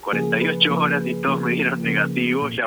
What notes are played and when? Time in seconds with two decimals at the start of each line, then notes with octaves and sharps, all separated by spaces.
0.12 C#3 F3 A#3 G#4
0.41 B4
0.70 C#3 F3 A#3
1.27 C#3 F3 A#3
1.85 C#3 F3 A#3
2.42 A#2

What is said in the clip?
48 horas y todos me dieron negativo. Ya